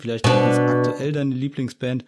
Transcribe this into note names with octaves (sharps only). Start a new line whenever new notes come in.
B2 D4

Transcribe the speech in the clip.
Vielleicht auch wie ist aktuell deine Lieblingsband?